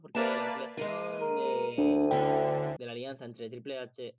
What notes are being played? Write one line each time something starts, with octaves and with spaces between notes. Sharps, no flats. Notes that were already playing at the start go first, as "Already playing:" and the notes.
A#3 A#4 B4 D5 E5 A5
G#3 A#3 D#7
A#4
D2 D4
D3 C#4 E4 G5